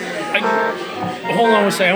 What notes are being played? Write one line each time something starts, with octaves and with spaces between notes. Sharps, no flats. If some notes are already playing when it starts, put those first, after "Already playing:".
G#4
A3 G4 A4 A#4 C5
G4
G#2 B3
F5 A#5
A#4 C5 F5 G5 A#5